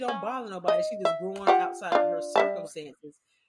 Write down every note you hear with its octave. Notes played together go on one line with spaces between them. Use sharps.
C#4
D#5
E5
F4 G4 F#5
D4 F4
G3 E5 A5